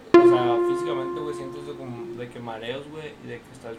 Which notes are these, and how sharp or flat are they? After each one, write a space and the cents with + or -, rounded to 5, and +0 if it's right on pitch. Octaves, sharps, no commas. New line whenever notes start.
F4 +5